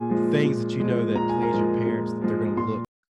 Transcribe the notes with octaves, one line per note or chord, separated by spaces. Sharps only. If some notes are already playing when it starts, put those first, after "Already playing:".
Already playing: A#2 G#4 G#5
F3 G#3
A#2
F3 G#3
A#2 A#5
G#5
A#4 A#5
F3 G#3
A#2
F3 G#3
A#2 C6